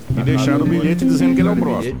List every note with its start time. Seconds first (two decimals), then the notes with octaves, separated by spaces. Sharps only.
0.10 C3
0.28 C3
0.47 D4
0.65 F3
0.84 F3
1.02 C4
1.20 C4
1.39 F3
1.57 A#3